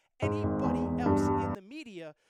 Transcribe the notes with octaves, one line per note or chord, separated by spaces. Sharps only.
G#2
G#1
E2
E2
G2
G3